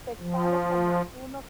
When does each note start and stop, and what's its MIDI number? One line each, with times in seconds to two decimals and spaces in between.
0.20 1.02 53